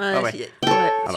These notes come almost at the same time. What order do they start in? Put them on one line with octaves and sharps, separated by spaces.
G5 A4 C#5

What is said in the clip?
Ouais, Ah ouais. ouais, Alors.